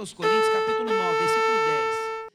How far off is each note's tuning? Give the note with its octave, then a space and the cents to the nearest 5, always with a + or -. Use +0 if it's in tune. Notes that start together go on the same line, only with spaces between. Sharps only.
A4 -5
A4 +20